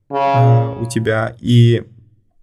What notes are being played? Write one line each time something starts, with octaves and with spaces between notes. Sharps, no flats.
C#3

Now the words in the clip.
э, у тебя, и